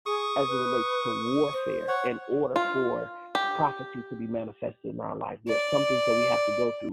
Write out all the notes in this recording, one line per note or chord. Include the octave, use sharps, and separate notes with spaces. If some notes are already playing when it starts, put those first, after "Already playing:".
G#4 C#6 D#6
B4
C5
C#5 F#5
F4
G4
D5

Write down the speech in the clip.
as it relates to warfare in order for prophecy to be manifested in our life. There's something that we have to go through.